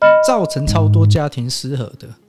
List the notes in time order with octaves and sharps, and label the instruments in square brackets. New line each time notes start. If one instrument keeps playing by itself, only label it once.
[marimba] D#5 B5 F6
[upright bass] G#2